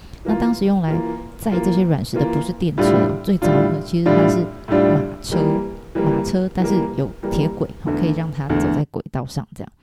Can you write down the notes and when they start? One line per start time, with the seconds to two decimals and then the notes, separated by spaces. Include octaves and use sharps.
0.25 E3 A#3 F4
0.88 E3 A#3 F4
1.52 E3 A#3 F4
2.14 E3 A#3 F4
2.78 A2 G3 D4 F4
3.42 A2 G3 D4 F4
4.06 A2 G3 D4 F4
4.68 A2 G3 D4 F4
5.32 E3 G3 A#3
5.95 E3 G3 A#3
6.59 E3 G3 A#3
7.23 E3 G3 A#3
7.87 E2 D3 A3
8.50 E2 D3 A3